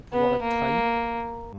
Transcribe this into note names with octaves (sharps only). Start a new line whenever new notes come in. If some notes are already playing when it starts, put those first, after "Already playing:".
B3
A#3